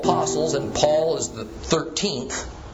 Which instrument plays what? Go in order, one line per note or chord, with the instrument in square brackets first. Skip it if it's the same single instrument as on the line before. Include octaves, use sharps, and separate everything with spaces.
[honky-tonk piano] B2 E3 G4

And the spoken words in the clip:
apostles, and Paul is the 13th